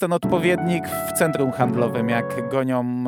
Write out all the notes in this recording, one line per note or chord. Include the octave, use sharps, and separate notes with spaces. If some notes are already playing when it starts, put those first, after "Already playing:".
F#2 D3 A3 C#4 E4 E5
F#5
E5
E5
C#3 F#3 A3 F#5
C#5
B4
C#5
C#5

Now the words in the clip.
ten odpowiednik w centrum handlowym, jak gonią